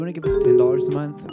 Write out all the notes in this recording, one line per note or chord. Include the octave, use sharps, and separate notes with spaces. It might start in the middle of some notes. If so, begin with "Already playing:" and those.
G4
G#4
F#4